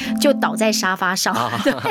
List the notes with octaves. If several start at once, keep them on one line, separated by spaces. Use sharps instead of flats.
A3 C4